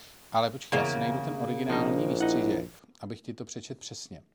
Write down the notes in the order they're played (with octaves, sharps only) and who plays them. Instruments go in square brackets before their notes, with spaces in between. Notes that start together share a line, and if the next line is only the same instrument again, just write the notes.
[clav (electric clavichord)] E2 [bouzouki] C#3 A#3
[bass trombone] A#1 [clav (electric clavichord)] F3 D#4
[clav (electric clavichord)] D#4 F#5 [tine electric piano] E4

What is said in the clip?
ale počkej, já si najdu ten originální výstřižek, abych ti to přečet přesně.